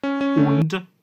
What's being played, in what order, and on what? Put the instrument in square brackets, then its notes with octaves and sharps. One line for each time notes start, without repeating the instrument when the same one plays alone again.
[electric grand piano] C#4
C#4
A3